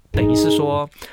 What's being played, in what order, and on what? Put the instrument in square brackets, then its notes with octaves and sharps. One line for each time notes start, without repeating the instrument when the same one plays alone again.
[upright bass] G2 [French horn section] D#4 G#4